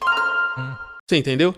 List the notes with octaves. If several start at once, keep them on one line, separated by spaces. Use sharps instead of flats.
C6
F6
A#5
F6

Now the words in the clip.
Hum. Você entendeu?